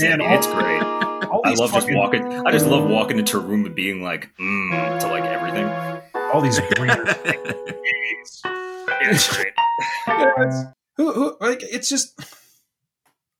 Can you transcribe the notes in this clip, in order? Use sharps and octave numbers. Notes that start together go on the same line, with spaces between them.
A#3 D#4 F4 G#4 A#5 D6
B3
G2 D#3 D4
B4
E3 F4 C#5 F5
B3 F#4 G#4 A5
F#4
B4 C5 G5
A#5
A#3 G4 A4
C3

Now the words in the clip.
And I mean, all- it's great. I these love just walking. I just love walking into a room and being like, mmm, to like everything. all these weird Yeah, it's great. Yeah, it's who, who like it's just